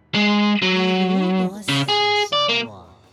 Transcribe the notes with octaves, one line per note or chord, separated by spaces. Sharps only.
G#3
F#3
C#3
G#4
D5
A#3